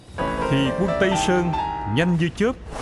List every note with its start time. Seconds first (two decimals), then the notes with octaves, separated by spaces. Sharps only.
0.18 F2 C3 E3 A3 C#4 B4 C#5
0.37 B4
0.41 A#4 C5
0.65 C5 D5
0.88 D5 E5
1.11 C2 C3 D#3 G5 A5
1.53 A5
1.58 G#5 A#5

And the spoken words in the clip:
thì quân Tây Sơn nhanh như chớp